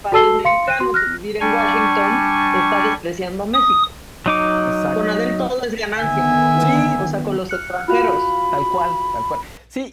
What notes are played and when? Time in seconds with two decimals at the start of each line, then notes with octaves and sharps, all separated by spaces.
0.12 F#4 A4 A5 E6 C7 G7
0.45 F5 C6 C#7
0.68 F#6 D#7
0.80 F#4 C6
0.94 F6 F#6 A#6
1.40 G3 D4 G#5 C#6
3.53 D#6
4.26 F#3 D#4 D6
5.98 D3 D#3 B3 E5 G#5
7.49 F6 F#6 C#7
7.88 F4 F#4 F5 B5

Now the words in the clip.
padres mexicanos y vivir en Washington, está despreciando a México. Exacto. Con Adel todo es ganancia. pues. Sí. O sea, con los extranjeros. Tal cual, tal cual. Sí,